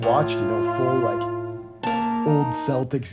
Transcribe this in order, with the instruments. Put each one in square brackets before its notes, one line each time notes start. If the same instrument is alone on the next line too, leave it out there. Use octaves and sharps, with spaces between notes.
[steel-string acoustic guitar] A2 [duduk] F4
[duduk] A#3 [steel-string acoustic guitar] A#4 A5
[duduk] D#4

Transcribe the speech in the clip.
watched you know full like old Celtics